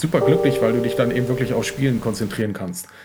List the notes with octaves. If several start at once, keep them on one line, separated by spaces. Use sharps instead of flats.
G4 G#4 A#4 D5